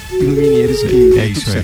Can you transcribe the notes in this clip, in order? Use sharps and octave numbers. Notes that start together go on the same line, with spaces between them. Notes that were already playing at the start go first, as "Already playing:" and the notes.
F#4
G#4
A4
G#4
G#4
F#4